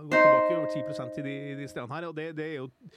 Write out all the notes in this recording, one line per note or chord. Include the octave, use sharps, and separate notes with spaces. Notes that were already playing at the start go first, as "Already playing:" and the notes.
D#4 C5